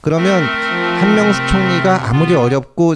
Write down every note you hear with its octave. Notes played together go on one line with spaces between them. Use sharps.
A3 C4 A#4
F3
C3
B3 F4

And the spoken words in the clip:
그러면 한명수 총리가 아무리 어렵고